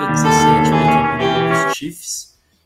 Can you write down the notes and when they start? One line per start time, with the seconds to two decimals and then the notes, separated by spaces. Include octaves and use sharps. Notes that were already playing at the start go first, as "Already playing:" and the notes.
Already playing: G3
0.08 D#2
0.24 D3 A4
0.40 D#2
0.56 D#2
0.72 E3 G#4
0.88 C#4
1.04 C#4
1.19 E3 G4
1.36 E3
1.51 C#4